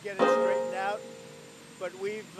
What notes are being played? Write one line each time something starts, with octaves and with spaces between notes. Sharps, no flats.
A#3 G#4 C5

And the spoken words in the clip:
get it straightened out. But we've,